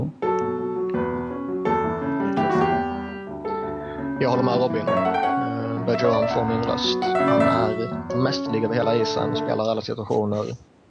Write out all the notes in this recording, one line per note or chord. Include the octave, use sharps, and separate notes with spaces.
F#3 A4
B2
F#3
F#3
E2 B4
B2
C#4
F#3
E2 A4
E3
C#3
G3
E3 G4
F#4
E2
G4
E2
G3
G3
D2
G3 A4
D2
D2
C#3
C#3
G3
E3
E3
F#2 C#5
E5
A3 F#5
G5
C#4 F#5
C#4
C#4
F#2
C#3 E5
C#5
C#2 D5
E5
C#2 F#5
C#2
B3
F#3
F#3 F#5
C#3 E5
D5
E2 E5
F#3
F#3
E2
F#3 C#5
C#4
D3
D3
D3 A4
A3
D3
A3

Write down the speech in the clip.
Mm. Niklas? Jag håller med Robin. Uh, Bergeron får min röst. Han är mästerlig över hela isen, spelar alla situationer.